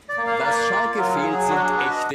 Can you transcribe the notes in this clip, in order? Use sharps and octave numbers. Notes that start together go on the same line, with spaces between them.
D5
A#3
F5
B4
A#3 D5
F4
F#3 A#4
G#4
F#3
G#4
D4 F#4
G#4
F#4 B4
D#5